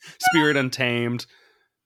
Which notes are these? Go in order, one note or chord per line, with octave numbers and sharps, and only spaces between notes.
F#5
F6
A#5
F6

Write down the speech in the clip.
Spirit Untamed,